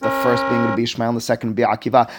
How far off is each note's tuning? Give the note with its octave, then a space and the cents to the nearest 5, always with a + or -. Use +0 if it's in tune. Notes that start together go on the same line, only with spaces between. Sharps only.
C#4 -35 A#4 +10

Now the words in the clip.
The first being Rabbi Ishmael, and the second Rabbi Akiva.